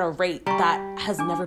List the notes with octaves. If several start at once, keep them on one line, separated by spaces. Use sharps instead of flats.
G3 A#5 C#6
D4 G#5 D6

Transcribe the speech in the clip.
a rate that has never